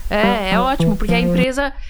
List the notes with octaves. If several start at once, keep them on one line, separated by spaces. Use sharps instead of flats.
G3
F#3
E3
F3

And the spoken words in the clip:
É, é ótimo, porque a empresa,